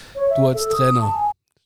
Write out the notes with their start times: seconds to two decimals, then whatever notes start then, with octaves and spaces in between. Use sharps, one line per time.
0.15 C#5
0.30 E5
0.54 A4
0.72 D#6
1.01 A5
1.15 G#5